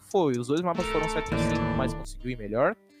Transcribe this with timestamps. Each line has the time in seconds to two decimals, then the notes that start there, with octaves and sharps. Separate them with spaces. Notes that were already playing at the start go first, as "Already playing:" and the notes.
0.75 A3 A4 A#4
1.32 D#2 A2 E3 D4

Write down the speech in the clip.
Foi. Os dois mapas foram 7 a 5 mas conseguiu ir melhor.